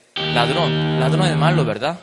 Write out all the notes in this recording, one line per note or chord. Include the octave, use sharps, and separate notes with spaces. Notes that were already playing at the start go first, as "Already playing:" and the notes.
D#2 G4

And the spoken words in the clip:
ladrón, ladrón es malo, ¿verdad?